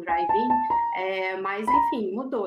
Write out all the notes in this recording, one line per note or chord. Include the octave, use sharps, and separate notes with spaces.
G#5
A5
A5
A#5
B5
A#5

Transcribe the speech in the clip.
drive-in, é, mas enfim, mudou.